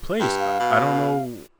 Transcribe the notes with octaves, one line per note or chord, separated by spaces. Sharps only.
G2
F5
B2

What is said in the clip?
place. I- don't know